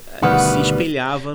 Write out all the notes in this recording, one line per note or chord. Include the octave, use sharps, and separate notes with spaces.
D2 B2 D#3 G3 B4 F#5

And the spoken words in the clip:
se espelhava...